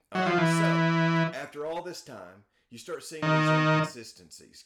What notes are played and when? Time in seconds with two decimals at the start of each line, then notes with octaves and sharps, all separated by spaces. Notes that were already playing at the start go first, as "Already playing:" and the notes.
0.15 F#3
0.26 F3
0.38 E3
3.22 D#3